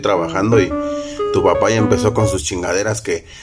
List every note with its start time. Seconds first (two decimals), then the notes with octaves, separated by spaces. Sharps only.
0.16 E3
0.52 C#4
0.70 D4
1.19 G#4
1.54 C#5
1.79 B3
2.19 C#5